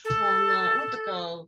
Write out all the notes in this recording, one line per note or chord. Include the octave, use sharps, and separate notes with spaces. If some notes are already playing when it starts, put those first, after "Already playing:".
A4